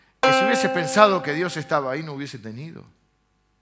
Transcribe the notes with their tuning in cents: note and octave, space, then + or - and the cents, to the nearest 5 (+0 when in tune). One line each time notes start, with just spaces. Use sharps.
C4 +5